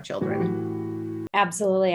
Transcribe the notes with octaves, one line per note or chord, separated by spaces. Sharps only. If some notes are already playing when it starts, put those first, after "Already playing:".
A2 E3 F#4
G4
F#4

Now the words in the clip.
children. Absolutely.